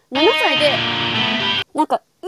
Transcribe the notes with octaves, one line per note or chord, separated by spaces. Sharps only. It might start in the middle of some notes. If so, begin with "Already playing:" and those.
D#4
A#2 D3
A3 B3
G4 B4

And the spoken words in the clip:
7歳で なんか